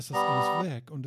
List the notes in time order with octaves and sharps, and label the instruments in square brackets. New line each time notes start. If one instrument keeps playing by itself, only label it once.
[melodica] G3 B3 A#5